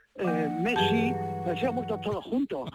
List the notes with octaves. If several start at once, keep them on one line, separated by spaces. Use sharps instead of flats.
F3 A#3 F#5
G2 E3 F#3 G4 G#4 A5